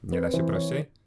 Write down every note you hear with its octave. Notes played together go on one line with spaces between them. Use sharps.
C4 B4
E3 C5
E3 C#5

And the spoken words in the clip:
Nie da się prościej.